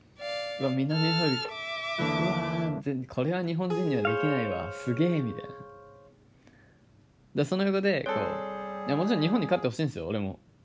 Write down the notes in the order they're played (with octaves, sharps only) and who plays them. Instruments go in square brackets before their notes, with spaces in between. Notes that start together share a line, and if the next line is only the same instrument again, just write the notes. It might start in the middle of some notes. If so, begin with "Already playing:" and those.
[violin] D5 F5
A4 F6
E5 D6
[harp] D#2 D3 E3
[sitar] G#4
[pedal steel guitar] C5 C#5 F5
[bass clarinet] G3 [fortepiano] C4 A4 [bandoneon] G#4 [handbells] C#5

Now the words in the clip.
うわ南アフリカうわこれは日本人にはできないわ。すげえみたいな。でその横でこうやもちろん日本に勝ってほしいんですよ俺も。